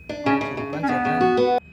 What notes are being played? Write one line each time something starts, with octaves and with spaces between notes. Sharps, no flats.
D4
C#3 C#4
C#3
C#3
D4
C#4
C#3 B3
C#3
F#4
B3